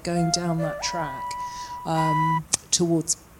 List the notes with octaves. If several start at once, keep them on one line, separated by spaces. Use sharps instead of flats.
F5
D5
B5
B5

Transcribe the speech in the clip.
going down that track um, towards